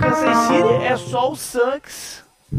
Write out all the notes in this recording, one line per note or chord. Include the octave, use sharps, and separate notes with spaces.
D#4
A#3
F3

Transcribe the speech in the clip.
Kansas City é só o Sanks